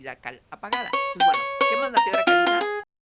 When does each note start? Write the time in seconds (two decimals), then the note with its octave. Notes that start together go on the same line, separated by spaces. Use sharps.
0.73 B5
0.93 C#5
1.20 G5
1.34 C#5
1.61 C#5
1.97 A#5
2.13 E5
2.27 F4
2.47 F4
2.61 G#4